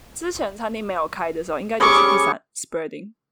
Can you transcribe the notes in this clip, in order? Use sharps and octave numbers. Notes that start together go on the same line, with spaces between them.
G3 C#4 G#4 C#6 D6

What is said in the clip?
之前餐厅没有开的时候，应该就是第三 spreading，